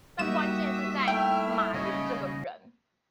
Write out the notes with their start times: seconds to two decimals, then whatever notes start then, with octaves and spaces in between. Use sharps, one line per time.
0.19 G3 A#3 D#4 F#4 G4 E5 D#6 E7
1.08 A3 E4 G5 F6
1.74 C#3 C#5 D#5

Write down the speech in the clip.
那关键是在马云这个人，